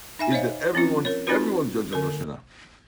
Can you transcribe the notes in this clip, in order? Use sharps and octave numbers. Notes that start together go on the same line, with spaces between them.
D#4 E5 G#5
C5 C#5 D#5 F5
F3 C4 C#4 F4
A#4 C#5
C4 D#4 F4 F#4 B4
D3 A#4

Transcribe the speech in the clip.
is that everyone's everyone's judged on Rosh Hashanah.